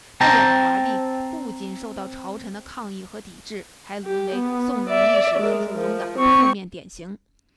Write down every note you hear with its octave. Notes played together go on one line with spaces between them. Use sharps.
C4 G5 A5 A#5
G4
B3
D5 E5
G#3 A#4
F3
C4 C#6